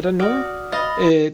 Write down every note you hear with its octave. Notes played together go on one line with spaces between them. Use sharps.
F#4 D5 D#6 F6
D#5 F5 B5 A6 A#6 G7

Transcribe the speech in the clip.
der nogen, øh,